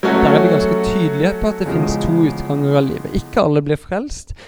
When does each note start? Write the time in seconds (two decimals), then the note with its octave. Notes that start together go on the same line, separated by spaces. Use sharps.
0.03 F#3 A3 C#4 F#4 A4
1.65 E2 C#3 F3 G#3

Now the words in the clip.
der er vi ganske tydelige på at det finnes to utganger av livet. Ikke alle blir frelst.